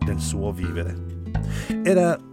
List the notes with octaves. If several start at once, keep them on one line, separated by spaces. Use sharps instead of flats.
D#2
F2
G#1
A3